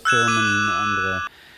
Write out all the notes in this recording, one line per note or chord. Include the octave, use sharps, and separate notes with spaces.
E6 F#6 G#6 E7
D6 D#7